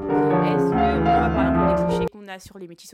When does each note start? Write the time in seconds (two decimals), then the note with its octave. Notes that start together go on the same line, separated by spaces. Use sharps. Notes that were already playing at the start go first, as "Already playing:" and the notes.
Already playing: G2
0.09 D3 A#4
0.30 F3 C#5
0.51 C#3
0.72 D2
0.78 F5
0.92 E3
1.06 F5
1.13 D2
1.34 F2 E5
1.54 F3
1.62 D5
1.76 F3
1.89 A#4